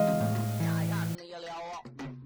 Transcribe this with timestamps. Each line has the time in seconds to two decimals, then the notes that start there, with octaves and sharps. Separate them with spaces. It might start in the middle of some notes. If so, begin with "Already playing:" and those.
Already playing: E3 G#3 D#5 F5
0.20 A2
0.60 E3